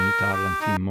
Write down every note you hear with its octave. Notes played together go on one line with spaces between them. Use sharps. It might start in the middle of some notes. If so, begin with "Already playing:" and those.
Already playing: A#4
G4
D#4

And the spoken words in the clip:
en gitarr en timme